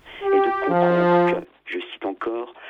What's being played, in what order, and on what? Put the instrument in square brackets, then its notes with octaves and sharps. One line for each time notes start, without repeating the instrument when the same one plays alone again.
[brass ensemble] G4
F3